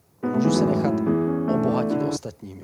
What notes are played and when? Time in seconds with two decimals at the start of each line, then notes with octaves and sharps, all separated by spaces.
0.23 G#2 G#3 B3
0.33 A2 A3
0.44 G#2 E3 G#3
0.54 F#2 F#3
0.65 A2
0.85 E4
1.06 E2 E3 G#4
1.27 C#4
1.48 D3 A3
1.68 D5
1.90 D3 E4
2.00 C#3